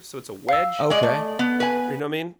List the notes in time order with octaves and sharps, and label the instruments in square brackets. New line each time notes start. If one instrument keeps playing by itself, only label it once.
[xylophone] F5 E6
[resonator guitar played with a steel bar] G#3 D5 D#5
A3
B3
B4 G#5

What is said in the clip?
So it's a wedge. okay. You know what I mean?